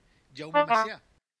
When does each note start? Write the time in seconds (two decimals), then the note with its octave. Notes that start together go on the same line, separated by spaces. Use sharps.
0.55 D4
0.70 A#3
0.75 A3